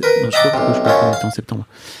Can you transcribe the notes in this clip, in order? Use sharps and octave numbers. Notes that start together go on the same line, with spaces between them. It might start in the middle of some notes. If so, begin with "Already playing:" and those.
A#4 B4
D#5 E5 F#5 A5 A#5 D6
B1 C3
C#2 F#2 F3 C#5
F5